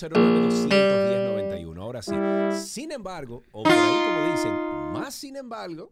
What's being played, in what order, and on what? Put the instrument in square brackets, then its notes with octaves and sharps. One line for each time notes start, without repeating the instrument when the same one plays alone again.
[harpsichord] A#1
G3
[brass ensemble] G3 E4
[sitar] D#4 F4